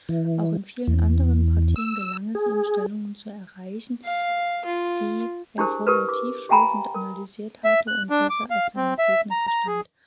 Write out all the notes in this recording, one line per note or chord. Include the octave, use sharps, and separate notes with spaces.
E3
E2
E6
G#4
F5
F4
D4 E4 G4 G#4 A#4 C5
G4 A#4 B4
D6
G4 E5 G5 G#5 A#5 B5
A#4
E5
F#6
D4
D6
F5
C4
E5
A#5
A#5
G#4